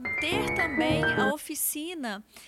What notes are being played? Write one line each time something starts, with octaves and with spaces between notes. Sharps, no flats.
C7
D7
C#2
C#7
B6
D#4
D#2
G6
G#3